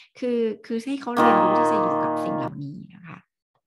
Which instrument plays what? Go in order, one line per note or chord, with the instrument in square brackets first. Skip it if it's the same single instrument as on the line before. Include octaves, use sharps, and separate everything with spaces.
[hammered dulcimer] A#2 D#3 A#3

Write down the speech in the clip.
คือคือให้เขาเรียนรู้ที่จะอยู่กับสิ่งเหล่านี้นะคะ